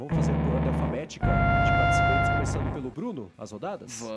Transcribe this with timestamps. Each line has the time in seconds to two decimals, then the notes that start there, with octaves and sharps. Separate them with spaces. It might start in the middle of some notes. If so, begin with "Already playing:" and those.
0.12 D2 E3
1.23 G1 C2 F5